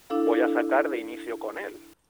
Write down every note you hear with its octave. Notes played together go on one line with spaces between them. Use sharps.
D4 E4 A4 F5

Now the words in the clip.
voy a sacar de inicio con él